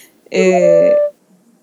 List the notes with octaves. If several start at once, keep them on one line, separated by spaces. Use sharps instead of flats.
A4
F#4
F5
D5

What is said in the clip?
eh,